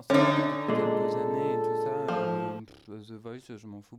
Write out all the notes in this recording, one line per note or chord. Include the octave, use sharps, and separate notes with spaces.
D3 C#4 D#4
A#2 G#3 A4
F3